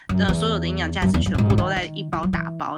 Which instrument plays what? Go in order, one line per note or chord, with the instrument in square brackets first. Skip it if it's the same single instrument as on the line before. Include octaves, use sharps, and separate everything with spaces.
[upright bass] F#2
E2
F#2
E2
F#2
A2
G#2
C#3
D#3
D#3
E3
F#3
E3